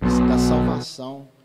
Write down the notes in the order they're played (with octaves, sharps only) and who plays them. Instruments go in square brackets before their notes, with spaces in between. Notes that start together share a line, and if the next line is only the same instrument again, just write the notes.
[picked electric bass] B1 B2